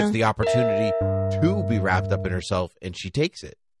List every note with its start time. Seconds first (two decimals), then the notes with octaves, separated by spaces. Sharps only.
0.43 A#4 E5
1.01 G2